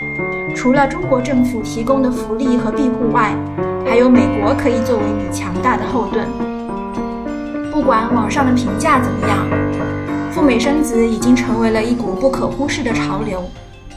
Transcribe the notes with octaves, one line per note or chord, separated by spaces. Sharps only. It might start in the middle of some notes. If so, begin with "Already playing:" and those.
Already playing: D2
F#3
D#3
D#3
C3
G2
D3
A3
A3
A3
A3
D3
G2
F#3
C4
G2
G2
C4
G2
G2
F#3
G3
A#3
A#3
G3
A#3
D4
D4
G3
G1
G1
G1
G1
G1
G1
G1
G2
F#3
A#3
F#4
A#2
A#2
A#3
F#3
A#2
G2
D3